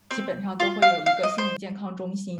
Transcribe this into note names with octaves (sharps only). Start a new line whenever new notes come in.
C4
F4
F5
F5
D#5
C5